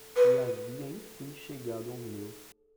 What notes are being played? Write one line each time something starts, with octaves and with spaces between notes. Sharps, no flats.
B4